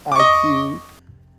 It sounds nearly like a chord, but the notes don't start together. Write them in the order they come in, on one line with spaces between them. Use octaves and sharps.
D6 C#6 D#5